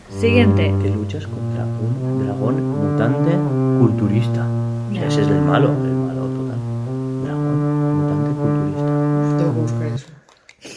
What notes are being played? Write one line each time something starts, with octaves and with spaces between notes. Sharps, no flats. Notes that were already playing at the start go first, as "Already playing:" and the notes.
G2
A#2
C3
C3
D3
D3
C3
A#2
D3
C3
C3
A#2
C3
D3
D3
D3
A#2